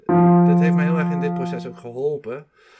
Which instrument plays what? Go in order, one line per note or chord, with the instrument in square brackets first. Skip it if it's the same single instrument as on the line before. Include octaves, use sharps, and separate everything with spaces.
[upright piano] F3